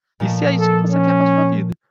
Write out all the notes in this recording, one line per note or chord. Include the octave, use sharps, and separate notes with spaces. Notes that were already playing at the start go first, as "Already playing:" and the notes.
A#2 F3 A3
A4
C#4